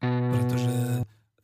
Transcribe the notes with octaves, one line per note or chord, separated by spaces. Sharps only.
B2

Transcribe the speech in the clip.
Pretože e,